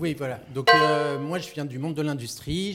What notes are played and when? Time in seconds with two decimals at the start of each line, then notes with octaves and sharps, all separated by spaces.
0.67 A#4 F5 C6 G6